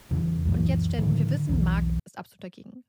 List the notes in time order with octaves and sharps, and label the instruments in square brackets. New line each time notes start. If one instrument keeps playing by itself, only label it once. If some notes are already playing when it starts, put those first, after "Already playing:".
[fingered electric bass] E2 C#3
C#2 F#2 A#2 E3
A2 D3 D#3 F3
B1 E2